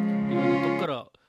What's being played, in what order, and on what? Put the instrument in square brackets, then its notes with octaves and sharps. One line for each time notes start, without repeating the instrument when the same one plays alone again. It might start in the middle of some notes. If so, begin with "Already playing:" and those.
Already playing: [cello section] C#3 F3 G#3
C#4 F4